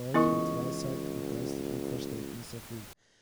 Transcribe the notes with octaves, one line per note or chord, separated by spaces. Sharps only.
C#2 E3 B3 E4 A#4 D#5 C#6